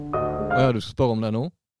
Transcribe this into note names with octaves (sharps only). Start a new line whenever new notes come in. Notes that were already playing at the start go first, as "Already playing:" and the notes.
Already playing: D3
D2 D#5 D#6
G#3
F5 F6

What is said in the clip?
Å ja, du spørre om det nå?